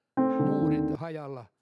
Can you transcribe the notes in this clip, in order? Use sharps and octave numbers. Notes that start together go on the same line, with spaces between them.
A3 C4
D3
D#2